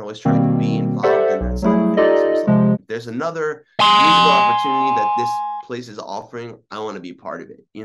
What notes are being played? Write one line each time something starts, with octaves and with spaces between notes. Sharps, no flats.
B2 D#3 G3 A#3 C4
G4 A4 C5 D5 E5 F#5
B1
F#3 G3 A3 E4 G#4
D#4 F4 G4 A4 D5 D#5
C3 F3 G#3
G#5 C6